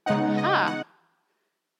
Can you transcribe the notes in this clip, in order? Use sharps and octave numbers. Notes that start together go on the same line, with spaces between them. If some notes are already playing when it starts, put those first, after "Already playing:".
C#3 G#3 B3 D#4 F#5
D#5
F#5